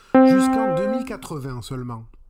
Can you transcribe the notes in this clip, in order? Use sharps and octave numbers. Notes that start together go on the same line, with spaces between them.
C4